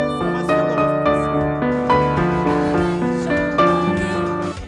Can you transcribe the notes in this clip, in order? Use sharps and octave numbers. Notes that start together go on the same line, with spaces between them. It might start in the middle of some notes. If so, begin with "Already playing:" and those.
Already playing: D2 D3 B3 D5 D6
F3
D3 D#5 D#6
D3 D#5 D#6
D2 D5 D6
D3
B3
D2 B4 B5
F3
D3
F3
B3
D4
F3 D5 D6
G2
F3